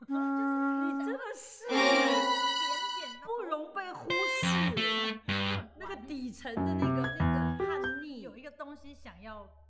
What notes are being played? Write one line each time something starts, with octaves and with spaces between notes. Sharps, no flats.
C#4
A#3 C4 C#4 D6 F6 A#6
B5 F#6
C5
F2
A3
G2
F#2
C3
G#6
E2
G4
G6